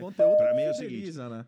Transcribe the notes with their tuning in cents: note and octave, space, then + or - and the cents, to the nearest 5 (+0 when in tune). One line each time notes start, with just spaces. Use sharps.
D#5 -30